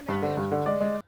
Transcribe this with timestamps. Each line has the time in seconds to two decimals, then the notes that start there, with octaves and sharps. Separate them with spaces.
0.09 G2
0.22 D3
0.37 G2
0.52 D3
0.66 G#3 D5
0.81 G#3